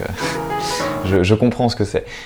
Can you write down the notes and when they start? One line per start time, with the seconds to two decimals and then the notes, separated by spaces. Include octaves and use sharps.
0.20 E1 E2 C#3 E3 B4
0.35 A#4
0.50 G#4
0.61 G#4
0.70 B4
0.80 A#1 G#2 D#3 C#5